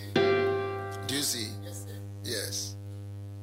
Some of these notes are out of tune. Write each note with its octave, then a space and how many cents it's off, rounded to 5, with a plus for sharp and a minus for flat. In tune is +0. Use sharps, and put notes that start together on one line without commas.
G4 +0 C5 +35 F5 -30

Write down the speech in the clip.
do you see? Yes.